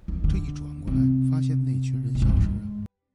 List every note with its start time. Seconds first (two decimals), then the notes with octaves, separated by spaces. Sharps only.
0.08 D#3
0.24 D3
0.87 C3
2.15 A#2
2.22 G#2
2.29 G2
2.37 G#2